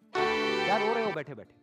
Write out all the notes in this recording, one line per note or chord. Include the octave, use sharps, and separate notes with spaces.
D2 A3 F#4 G4 A4 B4 B5